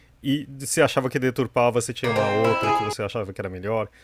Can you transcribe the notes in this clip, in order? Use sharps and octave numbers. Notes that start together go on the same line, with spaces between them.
A#3
C4
E4
G#4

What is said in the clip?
e você achava que deturpava, você tinha uma outra que você achava que era melhor?